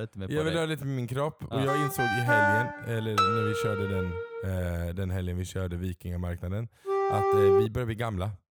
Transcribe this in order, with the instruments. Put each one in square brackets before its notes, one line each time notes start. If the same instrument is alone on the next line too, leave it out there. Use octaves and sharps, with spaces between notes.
[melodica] G4
G5
D4
[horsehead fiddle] A#4 [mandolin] E6
[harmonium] G4